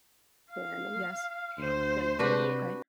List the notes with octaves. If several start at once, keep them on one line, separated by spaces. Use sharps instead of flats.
F5
D2 C5
C3 D4 F#4 B4